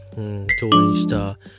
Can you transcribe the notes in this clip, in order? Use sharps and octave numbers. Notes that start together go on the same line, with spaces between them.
B6 C7
F3 G#3 D4 D6 F#7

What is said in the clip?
うん、共演した